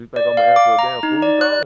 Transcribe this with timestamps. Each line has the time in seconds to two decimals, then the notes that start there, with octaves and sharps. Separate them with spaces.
0.16 D5
0.37 F5
0.56 D6
0.79 A#5
1.03 D#4
1.22 D5
1.41 F#6